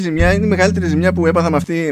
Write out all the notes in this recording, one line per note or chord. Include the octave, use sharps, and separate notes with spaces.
F2